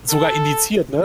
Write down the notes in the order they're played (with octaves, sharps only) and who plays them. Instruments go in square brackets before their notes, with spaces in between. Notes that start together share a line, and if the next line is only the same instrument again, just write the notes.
[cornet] A4